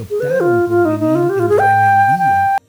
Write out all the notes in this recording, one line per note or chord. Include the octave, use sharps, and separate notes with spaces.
G#4
B4
C5
F4
F4
D#4
D#4
F4
G4
F4
G#4
G5
G5